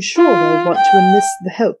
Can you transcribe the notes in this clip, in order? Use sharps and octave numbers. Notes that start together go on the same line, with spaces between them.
F4
G5